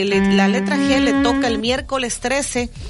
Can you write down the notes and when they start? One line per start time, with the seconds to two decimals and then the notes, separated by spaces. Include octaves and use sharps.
0.11 G3
0.73 C#4